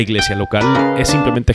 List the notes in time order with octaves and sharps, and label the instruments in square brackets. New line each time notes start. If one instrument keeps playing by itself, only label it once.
[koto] G5
[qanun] A#4 D5 [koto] B4
[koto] C#3 [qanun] D#5 F5
[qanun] D4 A5